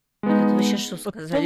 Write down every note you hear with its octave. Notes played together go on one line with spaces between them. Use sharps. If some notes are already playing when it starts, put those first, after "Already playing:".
G#3 B3 D#4